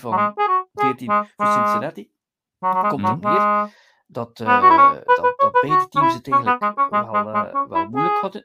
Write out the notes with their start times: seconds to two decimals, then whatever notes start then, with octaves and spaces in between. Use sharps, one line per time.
0.12 F#3
0.17 G#3
0.38 G#4
0.48 F#4
0.79 G#4
1.09 G#3
1.40 G#3
2.63 F#3
2.74 F#3
2.83 G#3
3.04 F#3
3.24 G#3
4.47 B3
4.62 F#4
4.70 E4
4.78 C#4
5.09 B4
5.23 B4
5.40 C#5
5.55 B4
5.70 F#4
5.96 C#4
6.01 E4
6.32 C#4
6.47 B3
6.62 G#3
6.78 C#4
6.93 G#3
7.14 G#3
7.34 G#3
7.54 C#4
7.75 E4
7.96 G#4